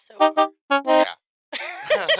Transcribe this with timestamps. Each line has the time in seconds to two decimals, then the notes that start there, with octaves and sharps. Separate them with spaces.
0.20 D#4 G4
0.37 D#4 G4
0.71 C#4
0.87 C4 D#4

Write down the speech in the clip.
so far. Yeah.